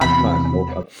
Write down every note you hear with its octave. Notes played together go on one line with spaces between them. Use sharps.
E2 C3 B5